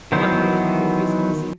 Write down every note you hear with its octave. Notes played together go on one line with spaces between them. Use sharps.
D#3 E3 F#3 B3 C5